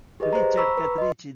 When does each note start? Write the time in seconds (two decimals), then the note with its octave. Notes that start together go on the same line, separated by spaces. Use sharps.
0.20 G4 G#4 B4 D#5
0.33 C5 A#5
0.57 A#5 B5 C#6 D6 E6 B6
0.77 B4
0.98 D#5 C6